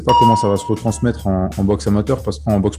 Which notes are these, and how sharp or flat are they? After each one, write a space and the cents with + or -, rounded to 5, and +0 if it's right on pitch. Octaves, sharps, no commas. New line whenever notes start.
A#5 +40